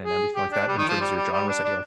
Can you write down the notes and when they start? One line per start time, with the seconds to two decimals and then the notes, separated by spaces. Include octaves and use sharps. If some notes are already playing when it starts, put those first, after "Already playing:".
0.04 G#4
0.35 G4
0.52 D4
0.68 G3
0.78 D#3
0.88 F3
1.00 G3
1.16 G3
1.32 G3
1.48 D4
1.64 D4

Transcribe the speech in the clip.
and everything like that in terms of your genres that you like